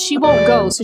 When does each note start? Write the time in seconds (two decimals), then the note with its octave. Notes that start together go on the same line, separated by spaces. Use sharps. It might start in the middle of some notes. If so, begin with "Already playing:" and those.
Already playing: F#4
0.23 E2 B2 A3 D5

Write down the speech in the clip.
She won't go, so